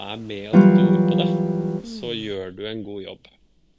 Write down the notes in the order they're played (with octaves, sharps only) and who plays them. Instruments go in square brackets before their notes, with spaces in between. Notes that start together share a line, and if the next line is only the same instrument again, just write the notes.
[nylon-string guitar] E3 F#3 G3 A#3 F4 C#5